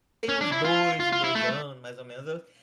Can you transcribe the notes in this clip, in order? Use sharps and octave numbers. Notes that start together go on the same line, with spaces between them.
C#4
D4
E4
F4
F4
F4
E4
A3